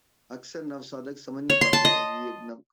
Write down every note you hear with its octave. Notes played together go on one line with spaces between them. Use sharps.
C#5
C6
A5
D#5